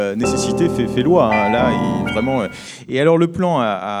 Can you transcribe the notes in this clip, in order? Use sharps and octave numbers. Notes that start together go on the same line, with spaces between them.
E1 G3 C4 E6 E7
F5 F#5 A5 B6 D7
E1 D3 A#3 B5
F6 C#7 F7 G7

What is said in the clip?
nécessité fait, loi. Hein. là, il, vraiment. et alors le plan